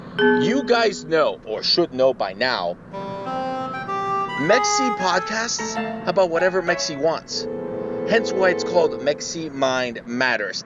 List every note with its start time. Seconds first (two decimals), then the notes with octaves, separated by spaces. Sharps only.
0.19 B3 G#4
2.93 G3
3.25 C4
3.73 G5
3.88 G4
4.29 B5
4.49 G#4
4.99 G#5
5.16 A4
5.59 A3 A4 A#5
5.76 A3 F5 A5
6.36 F#5 G#5
6.67 C#5 E5
7.31 A2 B3 G#4 A4 C5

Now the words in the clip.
you guys know, or should know by now, Mexi podcasts about whatever Mexi wants. Hence why it's called Mexi Mind Matters.